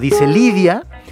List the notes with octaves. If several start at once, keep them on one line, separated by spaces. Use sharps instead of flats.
G#4